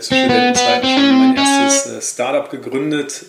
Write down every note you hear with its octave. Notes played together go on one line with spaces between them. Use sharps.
C4
B3
B3
C4
C#4
C4
C#4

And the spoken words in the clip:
zu Studentenzeiten schon mein erstes äh, Startup gegründet.